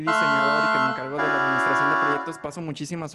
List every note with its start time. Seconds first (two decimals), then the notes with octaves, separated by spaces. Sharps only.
0.07 A3 E5 F5 C6 E6 F#6
1.18 C#4 E4 F#4 D5 F5